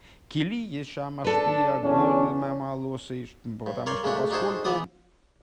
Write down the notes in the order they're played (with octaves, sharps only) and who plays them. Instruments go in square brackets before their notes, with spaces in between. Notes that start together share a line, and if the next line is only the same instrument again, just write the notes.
[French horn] D4 [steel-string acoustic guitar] A4 B4
[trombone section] B1 E2 C#4 [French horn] D4
[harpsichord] G2
A#4 C#5 D5 G5 C6
C#3 G#3 A3 D4 F#4
A3
D4 D#4 F#4 G#4 C5 A5
E3 B3 D5 D#6